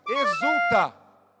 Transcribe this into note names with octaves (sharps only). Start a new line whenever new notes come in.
D6
C#6
D5
E6
F5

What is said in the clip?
Exulta.